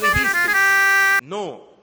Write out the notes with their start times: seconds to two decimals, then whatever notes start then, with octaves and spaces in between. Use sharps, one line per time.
0.03 D5
0.14 G#4
0.24 G4
0.34 F4
0.48 G#4
0.54 G4